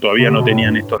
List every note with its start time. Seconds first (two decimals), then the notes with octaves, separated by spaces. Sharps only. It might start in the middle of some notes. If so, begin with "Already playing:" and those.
0.19 C3
0.28 D3
0.38 B2
0.48 A2
0.63 G2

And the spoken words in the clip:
todavía no tenían estos